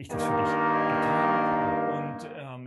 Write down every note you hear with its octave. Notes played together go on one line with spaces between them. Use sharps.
G2 D#3 A#3